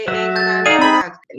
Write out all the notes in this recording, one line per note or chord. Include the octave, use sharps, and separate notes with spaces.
F#3 F#4 E5
G6 A6
D#4 G#4 D5 F5 F#5 D#7
C4 G#4 B5